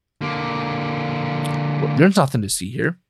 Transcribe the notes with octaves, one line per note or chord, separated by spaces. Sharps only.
D3 A#3